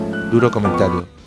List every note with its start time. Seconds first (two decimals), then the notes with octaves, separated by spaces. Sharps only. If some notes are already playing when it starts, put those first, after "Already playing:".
Already playing: G#2 F3 A3 C#4
0.13 F#6
0.39 F6
0.64 F2 F3 B3 D6
0.74 C#6
0.82 B5